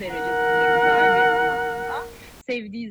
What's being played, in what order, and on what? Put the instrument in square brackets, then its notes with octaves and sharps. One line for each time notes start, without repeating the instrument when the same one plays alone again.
[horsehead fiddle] A#4 F#5